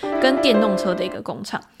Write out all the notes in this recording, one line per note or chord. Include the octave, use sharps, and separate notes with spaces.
D4 G4
E4
F4
D4 E4
C5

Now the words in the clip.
跟电动车的一个工厂，